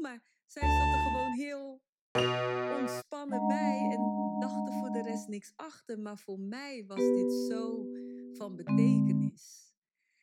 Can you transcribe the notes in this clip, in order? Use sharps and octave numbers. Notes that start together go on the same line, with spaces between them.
D2 A5
B2 F7
G#3 C#4 D4 D#5 F#5 A#5
B3 G4 B4
D3 G#3 C4